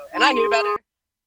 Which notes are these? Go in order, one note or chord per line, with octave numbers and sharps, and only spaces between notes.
D#4 C6
G#4
G#4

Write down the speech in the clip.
and I knew better.